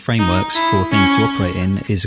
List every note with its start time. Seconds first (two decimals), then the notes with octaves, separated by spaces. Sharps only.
0.19 D#4
0.55 E4
0.91 C#4